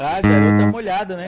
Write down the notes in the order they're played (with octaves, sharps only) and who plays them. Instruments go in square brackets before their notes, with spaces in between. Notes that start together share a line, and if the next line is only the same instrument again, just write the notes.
[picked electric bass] G#2